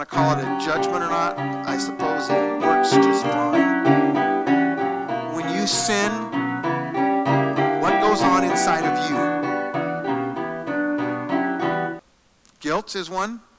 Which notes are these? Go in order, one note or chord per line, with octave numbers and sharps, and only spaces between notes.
C#3 F#3 B3 F#4
F#3 C#4 G4
A#2 G3 C#4 G4
F#3 A#3 D4 G4
C#3 G3 C#4 G4
G3 C#4 F#4
A#2 G3 C#4 F#4
G3 A#3 D4 G4
G3 B3 E4 G4
G3 A#3 C#4 G4
B2 A#3 D4
F#3 C#4 E4
D3 A#3 C#4 E4 G4
G3 B3 E4 G4
E3 G3 C#4 F#4
A#2 F#3 C#4 G4
B2 A#3 E4
E3 A#3 C#4
B2 F#3 A#3
B2 A#3 E4
B2 F#3 C#4
C#3 E3 B3 E4
G3 C#4 G4
C#3 G3 A#3 E4 G4
D3 A#3 E4 G4
G3 A#3 E4 G4
A#2 G3 A#3 C#4
F#3 B3 E4 G4
D3 F#3 B3 F#4
E3 B3 D4 F#4
G3 B3 F#4
E3 B3 D4 F#4
B2 A#3 C#4 G4
E3 B3 E4 G4
F#3 B3 D4
B2 G3 B3 D4 F#4
F#3 C#4 E4 G4
E3 G3 B3 F#4